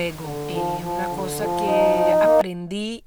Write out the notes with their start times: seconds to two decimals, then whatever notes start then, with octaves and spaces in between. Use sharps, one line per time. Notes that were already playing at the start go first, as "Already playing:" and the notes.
0.21 D3
0.51 F3
0.80 F3
1.09 D3
1.38 F3
1.66 D#4
1.97 D#4
2.25 A#3